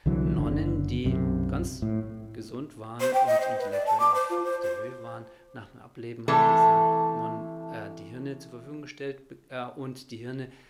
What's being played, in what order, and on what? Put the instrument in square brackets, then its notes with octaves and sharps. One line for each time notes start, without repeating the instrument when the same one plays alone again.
[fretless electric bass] C2 D3 E3 F#3
F#1 D3
B1 F#2 C3
A2
[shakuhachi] C5
G5
D#5
C5
B4
D5
A5
D6
C5
F4
C5
C5
[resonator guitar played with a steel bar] C3 E3 A3 A4 B4